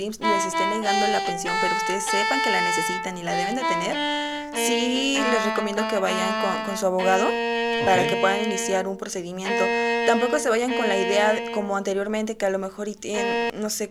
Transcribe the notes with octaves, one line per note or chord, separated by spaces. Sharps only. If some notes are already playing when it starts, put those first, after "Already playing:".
E4
E4
G4
A4
A4
G4
E4
D4
A#3
A3
A3
A3
A#3
A#3
A#3
A#3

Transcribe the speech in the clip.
IMSS les esté negando la pensión, pero ustedes sepan que la necesitan y la deben de tener, sí les recomiendo que vayan con, con su abogado para que puedan iniciar un procedimiento. Tampoco se vayan con la idea, como anteriormente, que a lo mejor tienen, no sé,